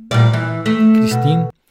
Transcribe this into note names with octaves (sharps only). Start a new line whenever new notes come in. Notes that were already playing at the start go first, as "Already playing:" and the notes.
A#2 G3 D5
E3
A3
B2